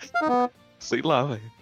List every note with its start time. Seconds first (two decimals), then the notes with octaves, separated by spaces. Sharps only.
0.15 F5
0.21 D#4
0.28 B3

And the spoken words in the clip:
Sei lá, velho.